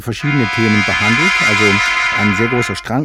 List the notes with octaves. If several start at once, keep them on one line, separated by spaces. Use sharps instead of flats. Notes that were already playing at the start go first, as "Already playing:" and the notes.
B3 E4 F4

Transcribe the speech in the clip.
verschiedene Themen behandelt. Also ein sehr großer Strang